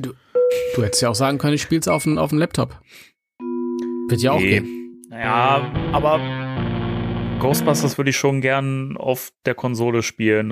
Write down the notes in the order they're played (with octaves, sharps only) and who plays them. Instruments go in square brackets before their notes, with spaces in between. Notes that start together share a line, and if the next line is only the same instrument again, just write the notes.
[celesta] B4
C#7
[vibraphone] B3 F4
[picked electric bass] B2
D1 G#1 C#2 E3
C3
G1 A#2 F3
E3 A#3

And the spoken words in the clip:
Du, du hättest ja auch sagen können, ich spiele es auf dem auf Laptop. Wird ja auch nee. gehen. Ja, aber Ghostbusters würde ich schon gern auf der Konsole spielen.